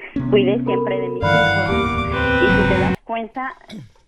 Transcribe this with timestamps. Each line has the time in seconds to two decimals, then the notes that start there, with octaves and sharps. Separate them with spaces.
0.16 C3 B3 C#4
0.66 A4 A#4 B5
1.22 G2 D#3 E3 D5 F5 F#5 B5
1.68 D1 E2 A#3 G4 A5 D6
2.12 C4 B4
2.49 F1 G#2 C#3 F#3